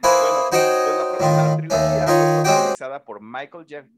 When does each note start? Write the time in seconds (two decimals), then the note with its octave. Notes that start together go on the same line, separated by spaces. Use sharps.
0.03 A#3 E4 G#4 B4 C5
0.52 D#4 F#4 C5 C#5 D#5 G5
1.20 A2 D#3 F4
1.70 D#2 A3 C#4
2.07 D#3 D#4 F4 C#5
2.44 G#3 C4 C#4 F#4 G4 G5